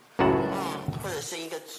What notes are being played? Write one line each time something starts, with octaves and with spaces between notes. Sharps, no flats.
C#2 F#2 A2 F#3 F#5 A5